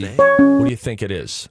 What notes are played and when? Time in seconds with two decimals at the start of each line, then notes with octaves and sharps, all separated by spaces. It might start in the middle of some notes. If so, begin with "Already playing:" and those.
0.19 C#5
0.39 C#4